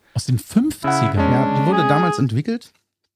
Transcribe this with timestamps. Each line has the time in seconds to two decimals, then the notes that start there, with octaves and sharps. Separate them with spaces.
0.84 C#3 E4 F#5
1.17 G#3 C#4 D4
1.73 G#4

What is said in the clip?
Aus den 50ern? Ja, die wurde damals entwickelt,